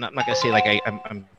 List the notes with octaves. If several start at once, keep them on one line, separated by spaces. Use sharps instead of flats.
G#5
C5
C6
F#5